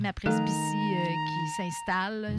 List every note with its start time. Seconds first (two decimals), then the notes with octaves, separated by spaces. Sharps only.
0.26 D#3 A3 A4 A#5